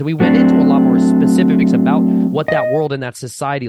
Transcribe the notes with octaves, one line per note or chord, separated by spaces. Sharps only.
F#3 A3 C4 D4
D#5